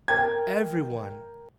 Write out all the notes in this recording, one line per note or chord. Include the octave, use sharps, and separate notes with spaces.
A#4 G5 G#6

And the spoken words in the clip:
Everyone,